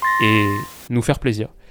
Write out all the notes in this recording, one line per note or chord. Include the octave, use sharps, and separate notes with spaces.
C6 A6 A#6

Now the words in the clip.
et nous faire plaisir.